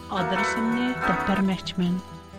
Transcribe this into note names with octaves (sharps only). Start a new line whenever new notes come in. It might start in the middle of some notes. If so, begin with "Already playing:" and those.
F#3 A3 A#3 F#4
A4 B4 E5 F#5
A3 B3 C#4 D#4